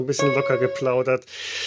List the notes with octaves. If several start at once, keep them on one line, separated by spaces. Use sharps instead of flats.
C#5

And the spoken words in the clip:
ein bisschen locker geplaudert.